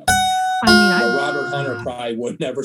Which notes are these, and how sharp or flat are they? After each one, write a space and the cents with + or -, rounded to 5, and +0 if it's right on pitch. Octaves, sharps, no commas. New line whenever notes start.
F#5 +15
F4 +35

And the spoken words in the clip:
them. I mean, You I Robert Hunter probably would never